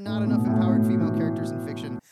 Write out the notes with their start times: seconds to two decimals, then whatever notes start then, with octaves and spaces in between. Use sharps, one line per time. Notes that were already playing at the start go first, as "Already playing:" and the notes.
0.05 A2
0.27 B2
0.47 A2
0.68 B2
1.00 E3